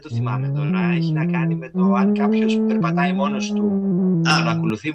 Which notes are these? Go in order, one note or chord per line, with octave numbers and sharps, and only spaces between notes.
A#2
B2
C3
C#3
D3
F#3
F3
E3
D#3
F3
E3
F#3
G3
G3
G#3
G#3
A3
E3
F3
F#3
G3
G#3
G#3
G3
G3
F3
G3
F#3
E3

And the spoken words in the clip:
το θυμάμαι τώρα, έχει να κάνει με το αν κάποιος περπατάει μόνος του Α. τον ακολουθεί